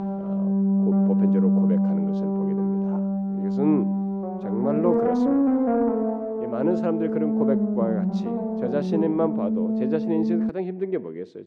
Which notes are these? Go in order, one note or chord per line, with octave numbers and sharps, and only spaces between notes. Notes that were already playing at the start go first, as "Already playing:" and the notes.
Already playing: G3
G3
G3
F#3
G3
A3
A#3
B3
C#4
C4
A#3
A3
G#3
F#3
G3
A#3
A3
F#3
G#3
A3